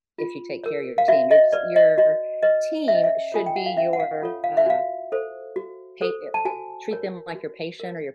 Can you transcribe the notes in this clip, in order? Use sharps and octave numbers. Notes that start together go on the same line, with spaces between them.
F4
A#4 C#5
F5
F#4 E5
D#5
B4 D5
D#5
F#4 D#5
B4 D#5
C#4 E5
D#5
E5
F4 A4 C#5 G#5
G5
F#5
F5
C#4 E5
F#5
F5
F4 A4 C#5
F5
E5
F#4 F5
A4 C5
F#4
A4 C5
A5
F#4 G#5
A#4 C#5
F#4
A#4
C#5